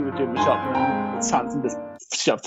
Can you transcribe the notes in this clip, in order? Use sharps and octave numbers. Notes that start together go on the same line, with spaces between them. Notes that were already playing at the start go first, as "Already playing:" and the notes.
Already playing: G2
F3
G2 G#5 C6
C4
G5 A#5
G#3
A#3
A#3
D4